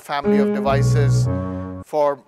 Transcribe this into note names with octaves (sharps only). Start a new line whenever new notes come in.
G#3
B1
F#2